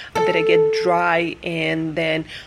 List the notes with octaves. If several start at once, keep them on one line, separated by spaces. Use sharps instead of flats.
A4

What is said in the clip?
that I get dry and then